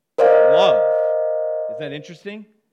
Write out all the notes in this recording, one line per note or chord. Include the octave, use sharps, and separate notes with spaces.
A#4 C5 D5 D#5 F5